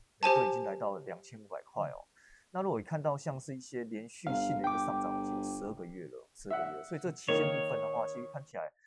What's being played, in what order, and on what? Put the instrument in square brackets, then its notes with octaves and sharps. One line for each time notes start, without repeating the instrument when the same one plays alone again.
[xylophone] G4 C5 G#5 A5
[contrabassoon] G1 [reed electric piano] F5
[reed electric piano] G5 D6
[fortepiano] E5 F#5
[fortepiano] D#3 A#3 [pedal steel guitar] C#5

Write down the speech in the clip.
每吨已经来到两千五百块哦。那如果看到像是一些连续性的一个上涨，已经十二个月了，十二个月了。所以这期间部分的话，其实看起来